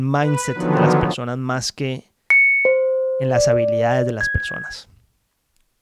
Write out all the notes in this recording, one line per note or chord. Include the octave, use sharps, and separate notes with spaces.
B4
D3 D#3 F3 F#3 B3
C#7
C5
D5
G#6